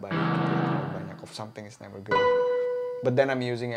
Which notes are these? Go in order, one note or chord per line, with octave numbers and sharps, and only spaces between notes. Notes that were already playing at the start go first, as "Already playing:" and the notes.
C#2 E3
B4 B5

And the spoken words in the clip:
baik gitu ya terlalu banyak of something is never good but then I'm using